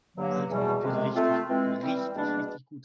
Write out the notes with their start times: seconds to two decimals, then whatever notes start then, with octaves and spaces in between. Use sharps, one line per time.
0.16 G2 D3 F#3 A#3
0.49 E2 B2 G3
0.82 F2 C3 D#3 G#3
1.15 A3 C4 F4
1.48 E3 G#3 C4
1.81 E3 G3 C4
2.14 E2 B2 G3 A#3 D4